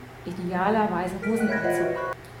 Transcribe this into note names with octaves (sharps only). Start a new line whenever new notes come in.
A#4 F6 B6 D7
D#5 F#5 G5 F#6
C#5 E5 B5 F#6 G#6 A#6
F4 C5 C#5 D#5 E5 F#5
F#4 B4
C5 E5 B5 C#6 F#6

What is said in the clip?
idealerweise Hosenanzug.